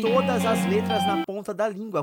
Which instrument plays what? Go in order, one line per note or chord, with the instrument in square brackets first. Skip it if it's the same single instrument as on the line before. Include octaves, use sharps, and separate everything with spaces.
[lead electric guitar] F#2 C#4
A#3 C4
F#2
G5
E4